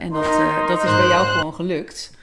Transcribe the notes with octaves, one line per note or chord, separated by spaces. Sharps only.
D#4 A#4 C6
G#2 C5 F#6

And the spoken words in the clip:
En dat, dat is bij jou gewoon gelukt.